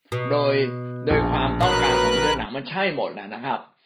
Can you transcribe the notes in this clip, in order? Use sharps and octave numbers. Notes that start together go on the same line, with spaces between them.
B2
A#1
B2 F#3 A#4 B4 F#6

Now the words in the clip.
โดยโดยความต้องการของเนื้อหนังมันใช่หมดนะครับ